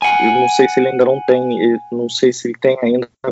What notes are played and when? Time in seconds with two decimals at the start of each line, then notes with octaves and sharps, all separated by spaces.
0.02 F#5 G#5